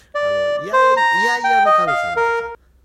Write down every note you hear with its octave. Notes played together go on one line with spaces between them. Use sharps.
D5
C5
A#5
G5
D#5
F5
A#4